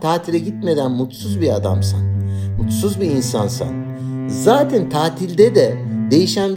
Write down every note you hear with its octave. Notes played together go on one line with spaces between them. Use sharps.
A2
G2
G2
G2
A2
B2
C3
C3
B2
A2